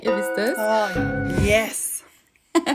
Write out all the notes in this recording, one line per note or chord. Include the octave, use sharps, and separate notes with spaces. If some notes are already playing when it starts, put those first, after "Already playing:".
E4 C5 F#5 B5 D#6
G1 G#2 C#3 C#4 B4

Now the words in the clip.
ihr wisst es, Oh, yes.